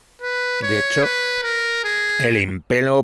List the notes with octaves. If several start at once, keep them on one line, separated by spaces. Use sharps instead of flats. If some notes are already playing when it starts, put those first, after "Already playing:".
B4
C#5
B4
A#4
G#4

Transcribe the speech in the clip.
De hecho, el empleo